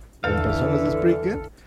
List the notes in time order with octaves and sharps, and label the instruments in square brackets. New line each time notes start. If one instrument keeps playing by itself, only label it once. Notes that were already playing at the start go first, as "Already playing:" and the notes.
[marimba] E2 B4 [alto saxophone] D3 [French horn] E3 [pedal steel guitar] A4 F5